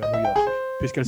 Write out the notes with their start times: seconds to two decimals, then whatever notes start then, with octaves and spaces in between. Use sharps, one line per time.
0.03 D#5
0.14 E5
0.25 G5
0.36 G#4
0.47 C5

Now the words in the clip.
à New York, puisqu'elle